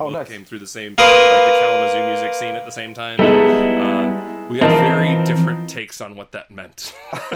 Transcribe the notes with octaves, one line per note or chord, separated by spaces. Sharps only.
A#3 A#4 B4 C6 D#6
G3 G#3 B3 D#4 E4 A4
E3 F3 C4 D#4 A#4 A5